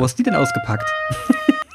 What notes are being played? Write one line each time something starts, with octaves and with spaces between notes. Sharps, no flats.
F5
D#5
D#5